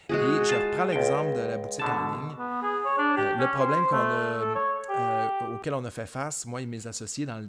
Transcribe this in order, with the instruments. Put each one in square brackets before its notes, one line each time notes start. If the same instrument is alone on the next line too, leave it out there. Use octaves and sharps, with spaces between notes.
[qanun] G#3 F#4 G#4
[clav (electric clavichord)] F4 A5
C#2 G5
B2 D3 A5
[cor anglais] B3
G#4
C#5
D4
G4
C#4
C5
A3
A4
C#5
G4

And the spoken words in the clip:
Et je reprends l'exemple de la boutique en ligne. Euh, le problème euh, auquel on a fait face, moi et mes associés dans le